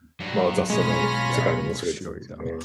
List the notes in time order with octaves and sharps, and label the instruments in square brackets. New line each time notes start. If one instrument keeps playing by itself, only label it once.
[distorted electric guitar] G2 [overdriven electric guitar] F#3
[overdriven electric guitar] B1 [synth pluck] G#3 [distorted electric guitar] C#4 C#5 [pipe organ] F4 B5 A#6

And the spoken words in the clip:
まあ雑草の世界の面白いね。